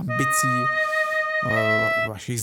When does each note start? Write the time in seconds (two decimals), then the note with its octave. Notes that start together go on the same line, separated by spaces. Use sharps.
0.10 D#5
1.56 E5